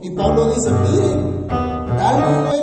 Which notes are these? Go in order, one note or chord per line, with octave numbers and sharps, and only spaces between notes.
D2
G2 B2
F#1
D#2 B3
B2
D3 D#4